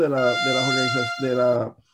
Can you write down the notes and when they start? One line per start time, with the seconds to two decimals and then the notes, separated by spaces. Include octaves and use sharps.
0.18 F5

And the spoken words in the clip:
De, la, de las organizaciones, de la